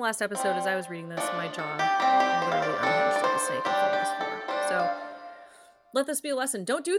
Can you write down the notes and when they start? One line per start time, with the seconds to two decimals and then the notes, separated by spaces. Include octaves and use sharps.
0.35 G3 C4
1.17 F3 A3 D4 D5
1.59 A4
1.79 G4
2.00 G3 C4 G4
2.20 G4
2.42 C5
2.52 F5
2.62 D5
2.83 G3 D4 A4
3.16 D5
3.24 C5
3.65 G3 D4 G4
3.93 G4
4.21 A4
4.48 G3 D4 C5
4.79 F5